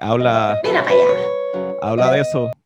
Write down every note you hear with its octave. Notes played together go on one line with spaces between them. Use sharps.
D#2 C#3 F#3 D#5
E5
D#5
D#2 C#3 F#3 B4
C#5
B4
F#2 C#3 F#3 C#5
F#2 C#3 F#3
E2 B2 F#3 D#5
E5
D#5